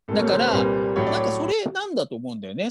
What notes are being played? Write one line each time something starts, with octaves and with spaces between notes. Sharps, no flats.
C2 A#2 G3 A#3 A4
C#5
C5
B4
C2 A#2 G3 A#3
A2 F#3 A3 C#5
D5
C#5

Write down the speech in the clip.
だから、なんかそれなんだと思うんだよね。